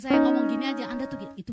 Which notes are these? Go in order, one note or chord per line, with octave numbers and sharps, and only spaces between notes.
C#4 D#4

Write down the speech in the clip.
saya ngomong gini aja, Anda tuh itu